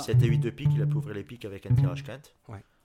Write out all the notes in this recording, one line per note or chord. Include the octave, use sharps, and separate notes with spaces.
B2
C#3
D3
D3
B2
C#3